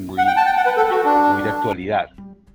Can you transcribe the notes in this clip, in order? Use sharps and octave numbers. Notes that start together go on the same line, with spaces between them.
F#5
G5
A5
G5
F#5
B4
A4
F#4
D4